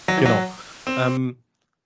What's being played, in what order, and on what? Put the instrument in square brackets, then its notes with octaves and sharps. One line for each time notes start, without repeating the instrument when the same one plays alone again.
[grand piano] F#3
E3
F#3
C4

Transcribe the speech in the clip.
Genau. Ähm,